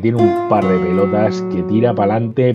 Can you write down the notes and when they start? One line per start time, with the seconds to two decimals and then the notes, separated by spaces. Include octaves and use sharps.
0.19 F4
0.62 F#3